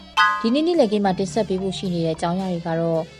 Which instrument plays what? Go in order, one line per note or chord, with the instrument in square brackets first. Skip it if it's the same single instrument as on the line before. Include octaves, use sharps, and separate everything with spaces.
[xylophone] A5 C6 D#6 F#6 G#6 B6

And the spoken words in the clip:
ဒီနေ့နေ့လည်ခင်းမှာတင်ဆက်ပေးဖို့ရှိနေတဲ့အကြောင်းအရာတွေကတော့